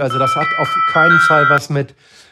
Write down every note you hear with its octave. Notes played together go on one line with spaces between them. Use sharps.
E6
D7
B6
E6
F6
G6